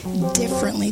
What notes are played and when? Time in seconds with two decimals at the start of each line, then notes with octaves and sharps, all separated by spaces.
0.05 F#3
0.20 C4 G4 C5
0.35 F#3
0.50 C4 G4 C5